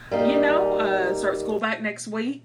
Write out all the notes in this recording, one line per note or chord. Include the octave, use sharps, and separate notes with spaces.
G3 A#3 D#4